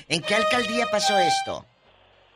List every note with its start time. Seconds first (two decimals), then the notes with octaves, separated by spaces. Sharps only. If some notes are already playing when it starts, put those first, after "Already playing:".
0.24 D#5
1.03 G5